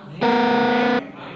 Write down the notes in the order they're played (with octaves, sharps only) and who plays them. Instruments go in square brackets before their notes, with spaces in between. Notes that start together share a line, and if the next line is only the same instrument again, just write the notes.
[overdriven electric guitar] B3 A#4